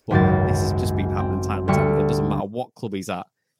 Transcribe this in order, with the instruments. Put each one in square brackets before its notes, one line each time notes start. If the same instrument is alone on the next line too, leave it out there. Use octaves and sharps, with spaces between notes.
[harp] G#1 C#2 F#2 A6
C4
D2 D3 G3 C#6 E6 C#7